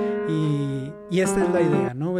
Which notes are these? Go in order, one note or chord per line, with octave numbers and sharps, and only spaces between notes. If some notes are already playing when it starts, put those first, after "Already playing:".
Already playing: G#3 A#3
G3
F3
F3
G3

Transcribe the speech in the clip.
Y, esta es la idea, ¿no?